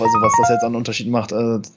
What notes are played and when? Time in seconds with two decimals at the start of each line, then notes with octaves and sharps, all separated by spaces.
0.05 A#5
0.15 D#6
0.24 C#6
0.34 A#5
0.43 F5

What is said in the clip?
Also was das jetzt an Unterschied macht, äh,